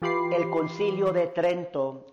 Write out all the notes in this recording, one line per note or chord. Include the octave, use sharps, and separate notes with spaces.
E3 F4 G4 B5 D6 C7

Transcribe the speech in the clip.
el concilio de Trento